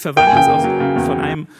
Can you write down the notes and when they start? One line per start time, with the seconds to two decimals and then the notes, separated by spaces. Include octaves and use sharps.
0.16 A#3 G5
0.27 G#5
0.33 C#3 G5
0.48 A#3
0.64 F#3
0.80 C#3
0.96 E2